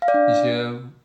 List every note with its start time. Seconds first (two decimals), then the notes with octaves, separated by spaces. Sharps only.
0.02 F5
0.08 D5
0.14 D4